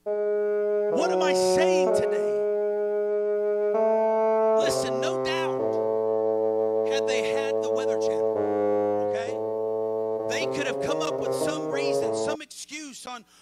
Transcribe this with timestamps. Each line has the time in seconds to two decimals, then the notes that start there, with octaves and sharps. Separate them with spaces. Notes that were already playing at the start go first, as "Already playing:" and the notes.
0.06 G#3
0.92 E3
0.98 F#3
1.87 A3
1.91 G#3
3.74 A3
4.62 C#3
4.66 C3
5.59 A2
8.35 G#2
9.27 A2
10.19 A2
10.41 C3
10.65 C#3
10.88 D#3
11.10 C3
11.18 C#3
11.25 C3
11.41 D#3
11.72 C#3
12.02 A2